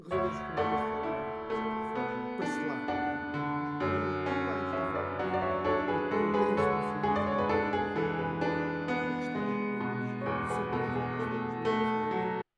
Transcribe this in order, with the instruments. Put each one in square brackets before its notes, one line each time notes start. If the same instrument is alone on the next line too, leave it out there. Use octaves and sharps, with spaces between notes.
[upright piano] D2 [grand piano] C#5 E5
[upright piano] A3 [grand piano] D5 F#5
[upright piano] E4
A3
B3
D4
[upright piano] D4 [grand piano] D5 F#5
[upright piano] D3
F#2
C#4
[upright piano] C#4 [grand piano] C#5 E5
[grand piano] B4 D5
[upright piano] F#3 [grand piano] D5 F#5
[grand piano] D5
C#5 E5
[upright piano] D4 [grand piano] A4 C#5
[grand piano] G#4 B4
[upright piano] G#3 [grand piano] A4
[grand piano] G#4 B4
[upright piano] D3 [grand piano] A4 C#5
[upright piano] G#3 [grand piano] G#4
[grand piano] D5
C#5
B4
[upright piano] D4 [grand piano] A4
[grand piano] G#4
[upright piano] E3 [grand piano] A4
[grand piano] G#4 B4
[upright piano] D4 [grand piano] G#4 B4
[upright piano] B3
G#3
B2
[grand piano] C#5
[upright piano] E2 [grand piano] G#4 B4
[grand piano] G#4 B4
[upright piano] B2 [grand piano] A4
[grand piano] G#4
[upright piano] A3
A3
F#3